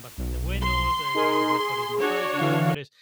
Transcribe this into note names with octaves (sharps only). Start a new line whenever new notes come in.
B1
C6
D#4 G#4 A#4
G#4
D4 F#4 C#5
D3 E3 F5